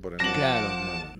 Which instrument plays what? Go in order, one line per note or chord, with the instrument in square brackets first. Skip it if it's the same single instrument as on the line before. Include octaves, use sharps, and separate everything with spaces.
[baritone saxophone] F3 [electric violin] F#5 D6 [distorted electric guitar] A5 [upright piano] A#6 F#7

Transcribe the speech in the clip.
Para no... Claro, claro.